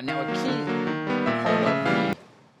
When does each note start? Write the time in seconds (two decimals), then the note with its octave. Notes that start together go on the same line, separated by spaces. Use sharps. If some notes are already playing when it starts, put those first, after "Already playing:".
0.08 D#3 F5
0.28 F#3 A#3
0.48 D3
0.67 F#3 A#3
0.87 D#3
1.07 G3 B3
1.26 A#2 E5
1.46 F3 A3 D#5
1.66 C#3 E5
1.85 E3 G3 F5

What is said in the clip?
now, a key part of the